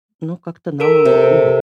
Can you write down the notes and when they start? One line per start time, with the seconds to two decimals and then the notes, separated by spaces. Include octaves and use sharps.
0.80 A4 A#4 D7
1.05 C3